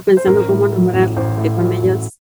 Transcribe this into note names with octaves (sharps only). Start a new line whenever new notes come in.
C5
A1 A#4
A2
F#3
A1
A1 C5
A2
F#3
A1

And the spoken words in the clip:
pensando cómo nombrarlo, porque con ellos